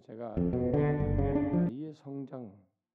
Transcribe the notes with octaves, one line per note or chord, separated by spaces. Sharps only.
F2
B2
D3
F#1
C#3
D4
F3